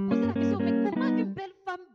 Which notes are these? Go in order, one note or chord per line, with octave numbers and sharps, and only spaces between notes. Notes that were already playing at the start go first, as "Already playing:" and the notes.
Already playing: G3
A#3 C#4
G2
A#3 C#4
G3 A#3 C#4
E4
G3 B3 D#4